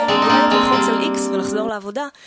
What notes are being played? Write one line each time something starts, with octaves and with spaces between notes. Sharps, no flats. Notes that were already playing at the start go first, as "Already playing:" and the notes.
Already playing: A#3 D4
G#3 C4
D#4
A#3 D4
G#3 C4
G3 A#3